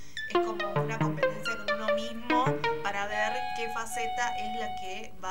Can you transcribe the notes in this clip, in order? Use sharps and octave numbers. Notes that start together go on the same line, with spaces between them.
A6
F4
D#5
D3
D#3
C5
F6
D5
D5
D#4
D3
A#4
F#5 G#5
F#5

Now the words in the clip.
Es como una competencia con uno mismo para ver qué faceta es la que va